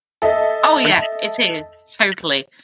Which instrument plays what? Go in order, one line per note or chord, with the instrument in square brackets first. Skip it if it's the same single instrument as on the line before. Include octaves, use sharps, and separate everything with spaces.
[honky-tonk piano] A4 D#5 E5